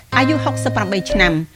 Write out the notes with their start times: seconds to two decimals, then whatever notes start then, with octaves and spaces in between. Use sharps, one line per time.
0.12 A2 C4 D#5
1.10 D#1 E2 D3 D5